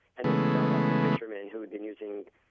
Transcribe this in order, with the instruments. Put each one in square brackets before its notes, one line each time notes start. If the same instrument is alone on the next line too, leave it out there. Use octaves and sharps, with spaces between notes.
[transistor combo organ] C#3 E3 G#3 A3 B3